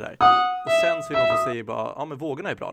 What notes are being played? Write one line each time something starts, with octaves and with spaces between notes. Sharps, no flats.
F#5 D#6
E5
E5 E6
D#6